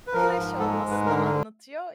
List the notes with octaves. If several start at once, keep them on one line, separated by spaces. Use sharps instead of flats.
B4
F3 A#4
G#2
G#3 A4
G#2
B4
D3 A#4